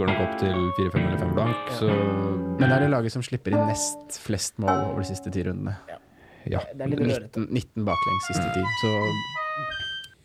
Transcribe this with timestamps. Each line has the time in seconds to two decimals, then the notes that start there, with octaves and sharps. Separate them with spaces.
0.07 G#3 A3 C#4 E4 F4 G4
0.54 C#5
0.96 B2 D3 D#3 F3 G3 A3
1.44 D#4 G#4 C5 D5
1.87 F3 G3 C#4 G#4 B4 D#5
2.59 E2 G#2 D3 F#3 F4 G5
3.53 D4
4.67 C#4 C#5 F#5 G#5 C6 E6
7.88 C#6
8.24 F5
8.64 B5
9.01 B5
9.36 D#5
9.71 G6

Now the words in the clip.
går nok opp til 4-5 eller 5 blank, Ja. så Men det er det laget som slipper inn nest flest mål over de siste ti rundene. ja. Det er litt 19, 19 baklengs siste ti, så